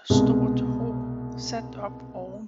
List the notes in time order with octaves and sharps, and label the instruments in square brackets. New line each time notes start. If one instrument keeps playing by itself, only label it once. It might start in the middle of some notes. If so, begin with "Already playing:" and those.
[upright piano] C2 B2 G#3